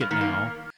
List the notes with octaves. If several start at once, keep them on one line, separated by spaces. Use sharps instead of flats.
G2
D#3
A#3